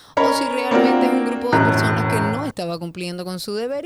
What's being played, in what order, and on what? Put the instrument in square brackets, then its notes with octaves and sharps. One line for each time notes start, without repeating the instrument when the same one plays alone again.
[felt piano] C#4 A#4 C#5 B5
A#3 C4 D4 F4 F#4 A#4
E1 F#2 A2 A#5 F#6